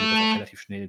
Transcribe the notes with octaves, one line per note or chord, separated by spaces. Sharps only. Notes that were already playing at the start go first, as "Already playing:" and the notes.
Already playing: A3